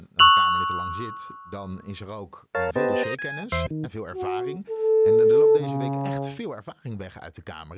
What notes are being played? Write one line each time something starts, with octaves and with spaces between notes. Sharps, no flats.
C#6 E6 F#6 F7 F#7
A#4 C#5 F5 A5
B3 G4 B4 C5 D#5 A5
C5 A#5 D#6
G#5
E2 C5 E5 C6
D#3
F#4
A4
C#3